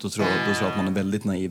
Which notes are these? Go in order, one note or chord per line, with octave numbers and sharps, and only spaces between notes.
B2 E3